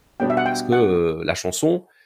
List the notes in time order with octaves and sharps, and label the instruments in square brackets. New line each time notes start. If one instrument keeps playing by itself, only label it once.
[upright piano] B2 G3 B3 D4 F#4 [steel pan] G5
[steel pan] E5
F#5
G5
F#5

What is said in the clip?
parce que euh, la chanson